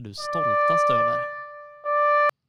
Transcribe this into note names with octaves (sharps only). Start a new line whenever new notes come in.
D5
D5